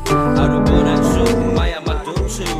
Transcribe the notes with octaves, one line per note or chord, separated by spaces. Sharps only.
D3 D6
B3
D3
G#3
D3
B3
F#2
A#3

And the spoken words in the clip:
阿杜不能输，玛雅马督促，